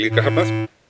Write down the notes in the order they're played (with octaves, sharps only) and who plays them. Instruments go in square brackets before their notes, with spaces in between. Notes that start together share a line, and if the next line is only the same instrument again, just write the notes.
[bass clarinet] A2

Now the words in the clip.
líka hafnað